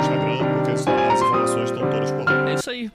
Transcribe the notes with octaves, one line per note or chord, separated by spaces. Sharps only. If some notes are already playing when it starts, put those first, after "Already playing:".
Already playing: C3 D#3 G3 D4 A#5
C3 D#3 G3 D4
A#2 G3 C4 G#5
G#5
A#5
C6
A#2 G3 C4 D#6
D3 G3 C4
D3 G3 C4 F6